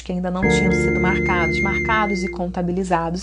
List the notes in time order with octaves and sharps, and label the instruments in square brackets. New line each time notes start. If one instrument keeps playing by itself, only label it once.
[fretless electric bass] D2 D3 [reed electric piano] F3 A#4 G#6 [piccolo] C7
[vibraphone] F4 [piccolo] C7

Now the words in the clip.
que ainda não tinham sido marcados, marcados e contabilizados.